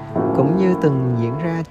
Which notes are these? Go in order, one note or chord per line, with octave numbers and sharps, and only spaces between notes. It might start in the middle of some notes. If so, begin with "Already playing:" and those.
Already playing: A2
A2 F3 A#3 C#4 F#4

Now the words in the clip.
cũng như từng diễn ra